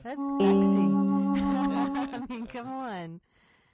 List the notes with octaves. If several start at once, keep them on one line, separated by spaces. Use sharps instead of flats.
C#4
G3